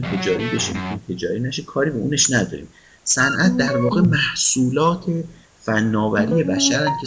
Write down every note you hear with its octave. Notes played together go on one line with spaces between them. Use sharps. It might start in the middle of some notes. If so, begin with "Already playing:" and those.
F2 G3
F#3
A3
F#2 G#3
F#2
F6
B3
C#5
G#3
A#2
A3
B4
C#4
C#4
C#5
A#5